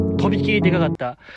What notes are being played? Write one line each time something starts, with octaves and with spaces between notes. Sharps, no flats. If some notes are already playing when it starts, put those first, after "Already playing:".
Already playing: F#2 E3 A3
C#3
C#3
E3